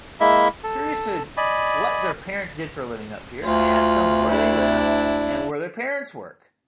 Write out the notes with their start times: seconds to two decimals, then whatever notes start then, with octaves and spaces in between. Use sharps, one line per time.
0.20 G#3 A#3 E4 E5
0.64 A4
1.37 D5 D#5 G#5 B5
3.43 D2 F4
4.30 D4 E4